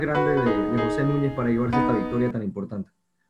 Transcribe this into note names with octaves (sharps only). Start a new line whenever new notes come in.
F#4 B4
B4
D#4 G#4
D#4 G#4
B3 D#4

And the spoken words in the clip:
grande de, de José Núñez para llevarse esta victoria tan importante?